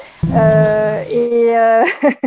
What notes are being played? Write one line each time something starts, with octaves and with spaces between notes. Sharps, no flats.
E3
C4
D#3